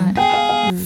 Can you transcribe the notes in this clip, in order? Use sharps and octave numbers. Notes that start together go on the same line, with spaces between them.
G#4 G5
F5
F5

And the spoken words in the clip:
Nej. Mm.